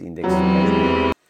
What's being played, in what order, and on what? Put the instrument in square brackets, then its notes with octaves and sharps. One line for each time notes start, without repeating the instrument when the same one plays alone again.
[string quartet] E2 C3 E3 G3 [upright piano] F#3
[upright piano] G#3